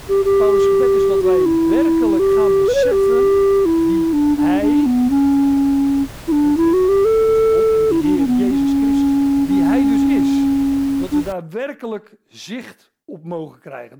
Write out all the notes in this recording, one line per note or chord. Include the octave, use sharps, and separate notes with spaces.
G4
G4
F#4
E4
G4
B4
C#5
B4
G4
E4
D4
D4
D4
B3
C#4
E4
D4
E4
F#4
G4
A4
E4
D4
C#4
B3
C#4
C#4
D4